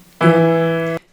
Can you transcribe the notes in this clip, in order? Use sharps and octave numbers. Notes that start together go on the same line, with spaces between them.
E3 E4